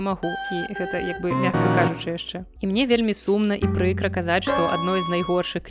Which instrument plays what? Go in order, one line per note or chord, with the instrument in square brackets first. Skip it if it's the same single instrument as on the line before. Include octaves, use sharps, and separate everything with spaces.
[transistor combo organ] G5
G4
C3 C4
A#2 D#3 F3 C#4 F#4
[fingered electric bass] F#2 G#3 [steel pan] G4
[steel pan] C#4 C5 D5 [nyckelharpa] C#6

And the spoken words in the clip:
магу. І гэта як бы мякка кажучы яшчэ. І мне вельмі сумна і прыкра казаць што адной з найгоршых